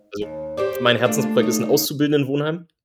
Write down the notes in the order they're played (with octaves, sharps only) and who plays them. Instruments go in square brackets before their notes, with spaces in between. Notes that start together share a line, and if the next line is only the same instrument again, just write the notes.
[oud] D#2
G4 C5 D5
[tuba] A3 [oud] A#3 D4 F4
[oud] D#4 C#5